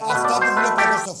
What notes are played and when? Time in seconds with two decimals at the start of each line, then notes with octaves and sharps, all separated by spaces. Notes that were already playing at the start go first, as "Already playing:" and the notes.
Already playing: A3
0.10 B4
0.15 B2
0.25 D5
0.36 B2
0.41 C5
0.57 A3 B4
0.78 A3 G4